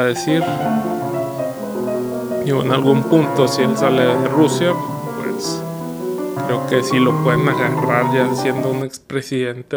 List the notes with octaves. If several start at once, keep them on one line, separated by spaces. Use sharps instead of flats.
F3
G5
C4
F5
D3
F#5
A3 F5
F3
F5
C#3
E5
C#3
C4 D#5
G#3
B4
B2
D#5
B2
A#3 D#5
F#3 D#5
C#4 C#5
D3 A#4
A3 A#4
F3
B4
C#3
A#4
C#3
A3 B4
E3 E5
F5
C#4
A5
C3
B3 A#5
G3
D4 B5
D3
A#3
G3
E3
E3
B3
F#3
D4
C#3
C4 C6
G3 C6
D#3 C#6
D#3 C6
F#3 C6
D#3
B5
C3
A5
C3
B3 A#5
G3 A5
D4 G5
D3 D#5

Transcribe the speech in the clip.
a decir. Digo, en algún punto, si él sale de Rusia, pues creo que sí lo pueden agarrar ya siendo un expresidente